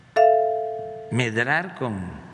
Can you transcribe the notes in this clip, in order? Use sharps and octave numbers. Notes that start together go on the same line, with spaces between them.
A4 E5 F5